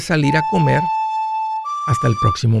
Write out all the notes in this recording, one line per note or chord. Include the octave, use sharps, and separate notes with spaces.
A5
D6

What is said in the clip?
salir a comer hasta el próximo